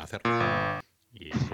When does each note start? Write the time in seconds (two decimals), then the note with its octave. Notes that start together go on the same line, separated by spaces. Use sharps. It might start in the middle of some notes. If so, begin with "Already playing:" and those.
0.25 A#2
0.40 G1